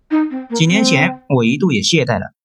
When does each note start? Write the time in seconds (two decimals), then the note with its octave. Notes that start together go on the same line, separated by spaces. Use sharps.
0.11 D#4
0.31 C4
0.50 A#3
0.68 C4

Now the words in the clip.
几年前我一度也懈怠了，